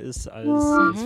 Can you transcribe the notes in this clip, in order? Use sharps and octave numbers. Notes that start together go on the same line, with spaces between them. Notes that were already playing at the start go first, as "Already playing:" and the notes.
D4
E4 D6 F6